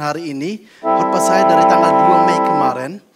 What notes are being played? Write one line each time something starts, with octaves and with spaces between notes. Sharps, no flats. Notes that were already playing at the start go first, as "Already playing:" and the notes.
G3 C4 E4 A4 E5